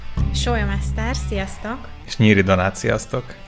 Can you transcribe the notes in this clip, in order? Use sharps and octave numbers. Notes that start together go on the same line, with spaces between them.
C2 C#3